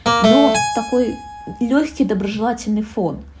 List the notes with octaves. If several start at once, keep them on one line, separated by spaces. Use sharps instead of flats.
A#3
A3
G#5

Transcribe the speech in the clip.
но такой легкий доброжелательный фон–